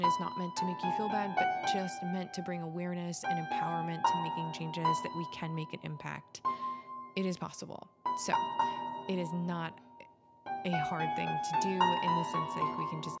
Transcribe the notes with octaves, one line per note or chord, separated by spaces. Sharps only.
B5
A5
G#5
G5
F#5
G5
G5
G#5
A#5
B5
C6
B5
A#5
A#5
G5
F#5
G#5
G#5
A5
A#5
B5
C#6
C6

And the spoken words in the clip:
is not meant to make you feel bad, but just meant to bring awareness and empowerment to making changes that we can make an impact. It is possible. So it is not a hard thing to do in the sense like we can just